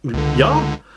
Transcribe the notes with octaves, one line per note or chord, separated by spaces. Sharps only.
C#2 D3